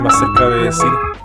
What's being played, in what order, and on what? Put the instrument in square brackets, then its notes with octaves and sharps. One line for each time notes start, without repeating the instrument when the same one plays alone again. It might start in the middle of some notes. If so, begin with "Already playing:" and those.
Already playing: [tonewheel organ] C#4
[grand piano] E6
[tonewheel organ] G#2 [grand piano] C#6
[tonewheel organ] F#4 [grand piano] E6
[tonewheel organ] E3
[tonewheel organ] G#4 [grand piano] C#6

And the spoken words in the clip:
más cerca de decir,